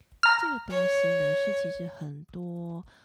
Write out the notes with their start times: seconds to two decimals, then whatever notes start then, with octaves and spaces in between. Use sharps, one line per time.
0.23 A#5 F6
0.70 C#5